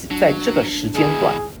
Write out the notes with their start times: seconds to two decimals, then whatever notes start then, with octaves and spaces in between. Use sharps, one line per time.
0.11 F#3 D4
0.96 B2 E3 G#4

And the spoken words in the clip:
在这个时间段